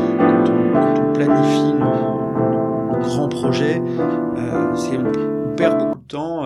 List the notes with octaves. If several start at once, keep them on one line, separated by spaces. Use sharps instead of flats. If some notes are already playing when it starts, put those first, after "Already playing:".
Already playing: A2 F3 B3 D4 G4
A2 F3 B3 D4 G4
D3 A3 E4 G4
D3 A3 E4 G4
C3 E3 A3 C4
C3 E3 A3 C4
C3 F3 B3
C3 F3 B3
E3 B3 D4 F4
E3 B3 D4 F4
D3 A3 E4
D3 A3 E4